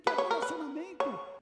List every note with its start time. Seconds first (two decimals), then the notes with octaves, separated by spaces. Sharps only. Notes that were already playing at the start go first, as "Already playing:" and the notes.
0.07 B4
0.18 C#5
0.31 A#4
0.42 B4
1.00 C#5